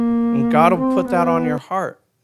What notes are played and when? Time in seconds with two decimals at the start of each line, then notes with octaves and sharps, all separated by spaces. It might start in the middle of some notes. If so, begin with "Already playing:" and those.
Already playing: A#3
0.77 C4
1.08 B3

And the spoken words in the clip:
And God will put that on your heart.